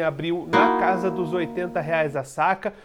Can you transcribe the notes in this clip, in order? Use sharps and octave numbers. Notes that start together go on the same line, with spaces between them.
A#3 D#4 E4 F#4